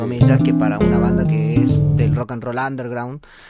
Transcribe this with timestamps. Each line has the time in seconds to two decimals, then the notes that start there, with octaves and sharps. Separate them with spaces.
0.21 B2 D3 C4
0.39 E3 C4 D4
0.80 F#1 F2 F3 G#3
1.25 D#3
1.56 A#2 C4 D4
1.69 F1 G#2 D3